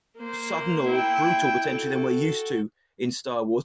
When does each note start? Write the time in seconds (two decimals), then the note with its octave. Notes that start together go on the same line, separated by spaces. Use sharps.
0.18 A#3 C5
0.88 E4 G5
1.68 F#4 A4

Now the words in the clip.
sudden or brutal potentially than we're used to in Star Wars.